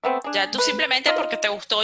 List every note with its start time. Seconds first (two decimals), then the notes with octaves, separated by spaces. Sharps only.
0.04 A3 B3 C4
0.24 D4 G#4
0.58 B4
1.06 D#4 F4 D#5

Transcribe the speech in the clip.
ya tú simplemente porque te gustó